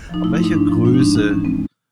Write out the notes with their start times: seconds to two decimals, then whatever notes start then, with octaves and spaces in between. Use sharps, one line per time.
0.09 F3 D#4
0.24 A3 E4
0.35 E4
0.39 G#2 D#4
0.54 G#2 D4
0.69 F3
0.85 G#3 D4
0.94 D#4
0.99 G#2 D4
1.15 G#2 D#4
1.30 E3 C#4
1.45 G#3 C4